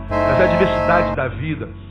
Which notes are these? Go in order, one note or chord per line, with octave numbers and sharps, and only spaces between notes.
A3 D#4 C5 E5 G#5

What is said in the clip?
nas adversidades da vida.